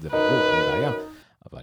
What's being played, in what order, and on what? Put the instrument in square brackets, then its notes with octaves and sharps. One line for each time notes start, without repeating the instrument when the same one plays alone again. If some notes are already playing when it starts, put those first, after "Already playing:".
[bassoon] F#2 [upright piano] D#4 [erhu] B4